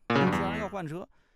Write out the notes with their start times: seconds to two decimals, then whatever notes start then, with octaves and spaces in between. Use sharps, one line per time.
0.10 A#2
0.15 C#3
0.21 F#3
0.27 G2
0.32 E2